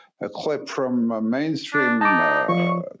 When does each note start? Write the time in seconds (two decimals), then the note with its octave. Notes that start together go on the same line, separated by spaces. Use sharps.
1.73 D4
2.01 D#4 A5 D6
2.49 F3 C#6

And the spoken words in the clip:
a, a clip from a mainstream uh,